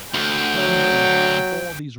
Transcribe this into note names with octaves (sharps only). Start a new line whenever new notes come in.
D2 G5
F#3